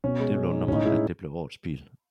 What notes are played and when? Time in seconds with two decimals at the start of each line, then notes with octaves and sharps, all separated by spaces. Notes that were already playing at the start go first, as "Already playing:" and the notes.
0.04 B2 C#4
0.20 G#3
0.35 G#4
0.52 D#4
0.68 A2 C#4
0.75 D#4
0.84 G#3 E4